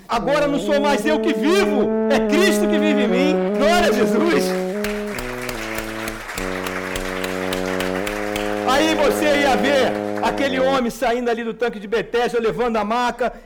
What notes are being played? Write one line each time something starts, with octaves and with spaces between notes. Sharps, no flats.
E3
G#3
A3
G#3
A3
G#3
F#3
G#3
G#3
F#3
G#3
B2
A2
F#2
G#2
F#2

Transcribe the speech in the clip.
Agora não sou mais eu que vivo, é Cristo que vive em mim. Glória a Jesus. Aí você ia ver aquele homem saindo ali do tanque de Betesda, levando a maca,